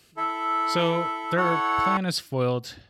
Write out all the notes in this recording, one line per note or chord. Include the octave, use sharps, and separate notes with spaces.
E4 A4 E5
E4 A4 C#5 F#5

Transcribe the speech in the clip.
Yeah. So their plan is foiled.